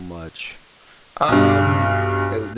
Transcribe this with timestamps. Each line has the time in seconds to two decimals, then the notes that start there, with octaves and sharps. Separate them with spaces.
1.28 B1 G2